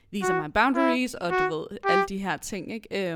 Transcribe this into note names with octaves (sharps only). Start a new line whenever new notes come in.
F#4
E4
F#4
G4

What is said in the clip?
are my boundaries, og du ved, alle de her ting, ikke?